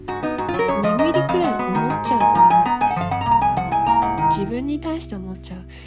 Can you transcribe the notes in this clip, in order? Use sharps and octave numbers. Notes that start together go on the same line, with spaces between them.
G#2 F#4
B3 D#4
G#2 F#4
F4
F#3
A#4
F#2 C#5
F3 D#5
F#2 D#5
C#3 D#5
F2 F5
G#3 F#5
B3
D#3
G#2
A#3
G#2 G#5
F3 A#5
G#2 G#5
B3 A#5
G#2 G#5
F#5
F3 F5
F2 F#5
A#5
A#3
A#5
F2 G#5
F3 F#5
G#2 G#5
A#3 A#5
G#2 F#5
D#3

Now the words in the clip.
2ミリくらい思っちゃうからね。自分に対して思っちゃう